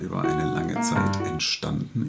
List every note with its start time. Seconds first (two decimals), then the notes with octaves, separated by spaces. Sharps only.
0.24 F#4
0.76 A#3
0.95 G2
1.20 F#4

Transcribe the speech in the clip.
über eine lange Zeit entstanden